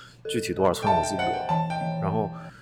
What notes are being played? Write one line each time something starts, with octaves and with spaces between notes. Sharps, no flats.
A4
A4
G5
E5 A5
G5
C5 F#5
G5
E3 A5
G5
E3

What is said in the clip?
具体多少寸我记不得，然后